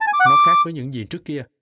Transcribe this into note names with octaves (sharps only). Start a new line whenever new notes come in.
A5
G#5
D6
F#5
D6